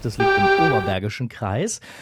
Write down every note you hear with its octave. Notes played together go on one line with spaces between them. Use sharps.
G4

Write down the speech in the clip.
Das liegt im Oberbergischen Kreis.